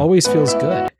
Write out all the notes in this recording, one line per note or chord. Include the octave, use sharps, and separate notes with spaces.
A1 G#2 E3 B3 B4
E4 E5
F#4 F#5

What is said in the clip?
Always feels good.